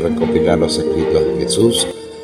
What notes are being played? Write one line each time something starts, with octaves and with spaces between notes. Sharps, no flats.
A#3
A#4
D#4
A#4
G4
A#4
F3
A#4
C4